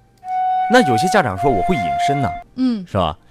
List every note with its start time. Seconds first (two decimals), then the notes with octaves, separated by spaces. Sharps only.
0.23 F#5
1.37 F5